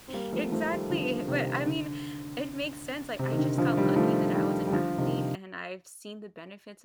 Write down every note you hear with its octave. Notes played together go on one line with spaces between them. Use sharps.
C4
G3 A#3
F3 A3
F3 A3
D#3 G3
D3 F3
C3 D#3
D3
C3
D#3
D3
D3 F3
D#3 G3
F3 A3
D#3 G3
G3
D3 F3
C3 D#3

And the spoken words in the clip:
exactly. But I mean, it makes sense. Like, I just got lucky that I was an athlete and I've seen the benefits